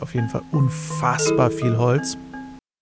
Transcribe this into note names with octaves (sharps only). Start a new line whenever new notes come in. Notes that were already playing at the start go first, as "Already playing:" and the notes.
Already playing: E3
C4
D#3
D#3
A4
F#3 E4 G#4
F#3
C4
C4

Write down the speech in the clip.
auf jeden Fall unfassbar viel Holz.